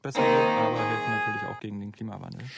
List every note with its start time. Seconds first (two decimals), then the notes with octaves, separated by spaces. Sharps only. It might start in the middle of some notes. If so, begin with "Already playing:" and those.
0.15 D#3 A#3 C4 D#4
0.75 G#4